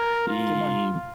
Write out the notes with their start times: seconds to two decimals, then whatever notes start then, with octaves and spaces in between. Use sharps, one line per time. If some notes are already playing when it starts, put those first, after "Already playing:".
Already playing: A#4
0.28 F4